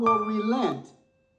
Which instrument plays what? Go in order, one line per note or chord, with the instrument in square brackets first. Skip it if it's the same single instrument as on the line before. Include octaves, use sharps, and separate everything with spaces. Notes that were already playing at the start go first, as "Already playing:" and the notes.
[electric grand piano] D6